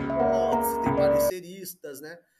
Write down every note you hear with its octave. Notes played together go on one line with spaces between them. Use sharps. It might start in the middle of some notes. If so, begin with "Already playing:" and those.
Already playing: C#2
E5
A#3 F#5
A#3 A#5
C#2
D5